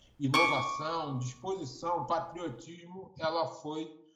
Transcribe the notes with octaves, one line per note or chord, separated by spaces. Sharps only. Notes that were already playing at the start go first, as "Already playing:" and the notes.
C#6 D6